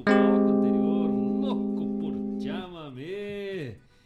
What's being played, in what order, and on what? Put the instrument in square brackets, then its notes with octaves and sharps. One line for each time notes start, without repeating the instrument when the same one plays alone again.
[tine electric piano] G#3 C4 G4